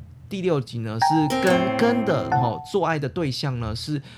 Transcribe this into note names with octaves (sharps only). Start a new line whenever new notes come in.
G5 G#5 A#5
C4 A#4
A2 C4
F#5 A5